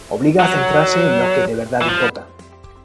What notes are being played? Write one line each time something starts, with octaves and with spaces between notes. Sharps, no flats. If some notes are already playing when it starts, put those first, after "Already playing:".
F#3
E3
F3